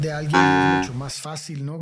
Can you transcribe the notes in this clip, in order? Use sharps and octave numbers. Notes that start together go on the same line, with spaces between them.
F#2